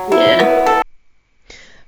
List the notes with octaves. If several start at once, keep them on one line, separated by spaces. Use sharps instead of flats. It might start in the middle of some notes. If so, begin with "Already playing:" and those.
Already playing: F#3
E4
B3
A4